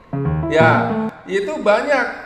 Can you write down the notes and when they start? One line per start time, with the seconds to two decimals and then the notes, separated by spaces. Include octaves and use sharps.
0.13 C#3
0.25 D#2
0.43 E4
0.60 A#2
0.73 A#3
0.90 A3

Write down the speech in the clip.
Ya, itu banyak